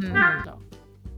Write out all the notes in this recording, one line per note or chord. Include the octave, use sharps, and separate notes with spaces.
G4
F4